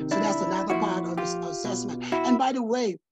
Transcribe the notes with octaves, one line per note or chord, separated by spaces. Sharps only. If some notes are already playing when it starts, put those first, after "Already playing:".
Already playing: C3 D#3
D4 E4
A#2 F3 E4 F#4
F4 G4
B2
E4 F#4